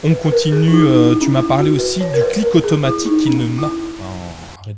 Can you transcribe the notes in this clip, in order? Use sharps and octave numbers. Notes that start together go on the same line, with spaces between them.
B4
B4
A#4
G#4
D#4
E4
D#4
E4
C#4
E4
F#4
B4
C#5
A#4
B4
A#4
G#4
E4
D#4
C#4
E4